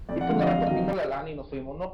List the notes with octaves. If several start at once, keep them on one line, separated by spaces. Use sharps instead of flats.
F2 D5
F#5
D3 F3 G#3 F5
D#5
F2 F5
D#3 F#3 D#5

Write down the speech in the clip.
Y pues nos repartimos la lana y nos fuimos, ¿no?